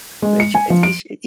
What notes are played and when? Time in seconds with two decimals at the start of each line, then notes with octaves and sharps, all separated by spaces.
0.22 G#3
0.40 C#7
0.55 G#5
0.70 F3
0.83 D7